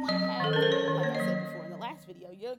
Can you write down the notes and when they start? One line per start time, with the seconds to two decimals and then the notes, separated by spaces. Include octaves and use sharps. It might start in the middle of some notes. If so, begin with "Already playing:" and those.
Already playing: C4
0.08 F#3 D#5
0.25 F#3
0.40 D#3 A4
0.53 C#4 A#4
0.62 C5
0.72 D#3 C#5
0.88 D#3
1.03 A#3 C#5
1.15 D#5
1.20 F#3